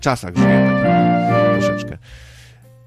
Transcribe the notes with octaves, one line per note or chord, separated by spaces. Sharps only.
C3 G3 A#3 D5
A#2 F3 D4 F5
A#2 G3 D4 D5